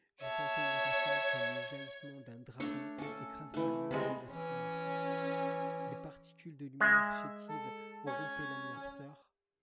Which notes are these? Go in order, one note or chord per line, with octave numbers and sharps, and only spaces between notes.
C#5 E5 A5 G#6
A3 D4 C#5
C#4 A4
E3 A3
C3 G3 G#3
E3 C#4
G#3 E5
A4
C#4